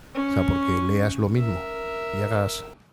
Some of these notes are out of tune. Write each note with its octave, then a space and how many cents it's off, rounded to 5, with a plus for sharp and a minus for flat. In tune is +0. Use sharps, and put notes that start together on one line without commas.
C#4 +0 C#6 +0
A#4 +0 E5 +0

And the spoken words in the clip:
O sea, porque leas lo mismo y hagas